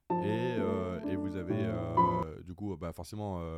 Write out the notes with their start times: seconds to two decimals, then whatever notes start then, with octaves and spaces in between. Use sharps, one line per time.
0.10 F3 A5
0.57 A3
1.04 D4
1.50 A2
1.97 F3 B5